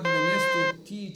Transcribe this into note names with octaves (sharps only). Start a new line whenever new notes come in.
C5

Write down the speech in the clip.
drugom mjestu, ti